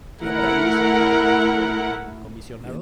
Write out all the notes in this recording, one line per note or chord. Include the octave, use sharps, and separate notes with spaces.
A3 E4 A#4 F#5